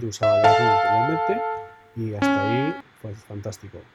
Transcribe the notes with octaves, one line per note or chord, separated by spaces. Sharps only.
E5
A4 F5 A5
C#4